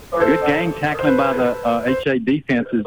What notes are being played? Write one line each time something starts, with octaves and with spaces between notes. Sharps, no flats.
A4 C5
C5
B4
C5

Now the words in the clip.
Good game tackling by the uh, HA defenses.